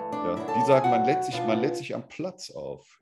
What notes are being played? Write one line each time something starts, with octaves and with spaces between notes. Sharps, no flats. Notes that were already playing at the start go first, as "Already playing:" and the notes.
Already playing: G2 E3 A3
D4 D5
F#2 D#3 F#3 A#3 D4 E4 E5
A4 A5
A4 A5
G#4 G#5
E2 B2 F#3 F#4 F#5
E2 B2 G#3 B3 D4 F4 F5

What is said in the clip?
Ja, die sagen, man lädt sich, man lädt sich am Platz auf.